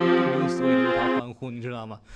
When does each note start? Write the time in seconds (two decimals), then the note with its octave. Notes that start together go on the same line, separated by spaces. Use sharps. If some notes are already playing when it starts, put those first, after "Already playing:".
Already playing: F3 C4 G4
0.58 C4 F4 G#4